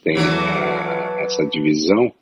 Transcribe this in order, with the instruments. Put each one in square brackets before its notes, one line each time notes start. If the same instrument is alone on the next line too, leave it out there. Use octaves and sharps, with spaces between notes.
[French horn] E2 [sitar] E3 F#3 A3
[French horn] B4
B4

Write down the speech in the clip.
tem a, essa divisão